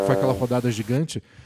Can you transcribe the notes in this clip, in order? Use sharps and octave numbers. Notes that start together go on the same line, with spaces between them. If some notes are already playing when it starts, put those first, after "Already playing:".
Already playing: G2